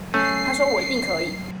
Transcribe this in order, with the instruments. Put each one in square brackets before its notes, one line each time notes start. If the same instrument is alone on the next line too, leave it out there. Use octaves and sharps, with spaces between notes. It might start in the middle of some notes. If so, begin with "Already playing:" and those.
[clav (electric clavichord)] A3 [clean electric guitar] C#4 [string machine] C7